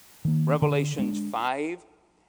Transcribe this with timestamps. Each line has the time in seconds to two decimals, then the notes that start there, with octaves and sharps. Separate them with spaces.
0.25 D#3 A#3
0.62 D3
0.99 G#3 D4